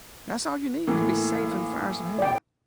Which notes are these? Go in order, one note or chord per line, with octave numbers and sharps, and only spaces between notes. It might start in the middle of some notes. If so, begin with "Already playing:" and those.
A2 E3 A#3
F5
D5 G5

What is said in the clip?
That's all you needed to be safe from the fires of hell.